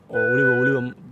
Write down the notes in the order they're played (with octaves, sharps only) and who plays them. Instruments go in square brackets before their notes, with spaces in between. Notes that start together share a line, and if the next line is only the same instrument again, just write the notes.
[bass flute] B4